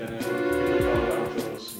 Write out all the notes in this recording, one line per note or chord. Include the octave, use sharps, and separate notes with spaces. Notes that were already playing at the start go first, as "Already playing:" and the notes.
D4 F4 F#4 B4 C#5